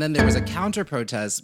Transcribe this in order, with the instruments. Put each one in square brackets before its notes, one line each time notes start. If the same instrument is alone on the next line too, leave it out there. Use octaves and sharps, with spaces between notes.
[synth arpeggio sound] D2 G2 A3 G#6 C#7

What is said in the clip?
then there was a counter protest